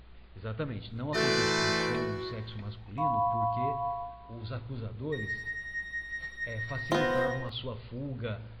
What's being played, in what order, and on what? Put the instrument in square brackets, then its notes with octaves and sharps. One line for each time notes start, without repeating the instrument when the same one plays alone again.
[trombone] E3 [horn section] A3 [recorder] F#4 [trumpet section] B4 C5 D5
[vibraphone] F5 B5 C#6
[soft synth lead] A#6
[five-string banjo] B3 F4 [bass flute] C5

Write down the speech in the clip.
Exatamente, não acontecia com o sexo masculino porque os acusadores é, facilitavam a sua fuga